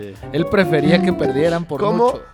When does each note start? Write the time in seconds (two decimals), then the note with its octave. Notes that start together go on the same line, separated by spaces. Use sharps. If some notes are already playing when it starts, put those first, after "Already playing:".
0.23 C3
0.39 C#5
0.63 F4
0.84 F#3
0.97 F4
1.11 E4
1.24 G4
1.39 E4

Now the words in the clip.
Sí. Él prefería que perdieran por ¿Cómo, mucho.